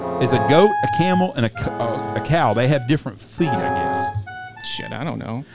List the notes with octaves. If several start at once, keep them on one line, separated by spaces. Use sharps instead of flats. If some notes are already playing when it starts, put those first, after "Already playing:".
Already playing: F2 C#3 F3 A3
G#5
F5
A2 G#3 B3 F#5
F2 C#3 F#3 A5
G#5
F#5
G#5
F#5
A5
A5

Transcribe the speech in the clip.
Is a goat, a camel, and a, c- uh, a cow? They have different feet, I guess. Shit, I don't know.